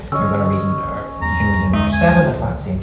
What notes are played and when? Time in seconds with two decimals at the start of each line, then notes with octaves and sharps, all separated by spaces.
0.12 D3 C#4 C#5 D#5 E6
1.22 E2 A#5
1.73 G#3 D#4
1.93 G#5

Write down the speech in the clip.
We're going to read, in, uh, you can read in verse 7 of that same